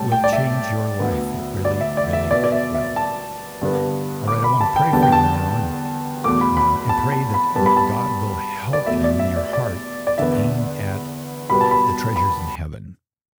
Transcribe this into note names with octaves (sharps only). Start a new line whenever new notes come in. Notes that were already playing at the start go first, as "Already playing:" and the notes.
Already playing: A2 G3 A5
G5
D5
E5
D2 D3 B3
D5
E5
D5
E5
B2 B3 D5
D5
E5
E5
A5
G2 D3 B3
D6
B5
A5
G5
E2 D3 G3 B3 A5
G5
A5
E2 B2 A3 D6
B5
B5
A5
A5
B5
G2 G3 B3 A5
B5
A5
D5
E2 B2 A3 E5
D5
E5
D5
D5
D5
E2 D3 B3 E5
B2 G3 B3 B5
A5
B5
B5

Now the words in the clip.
will change your life. It really, really will. All right, I want to pray for you now and uh, and pray that that God will help you in your heart to aim at the treasures in heaven.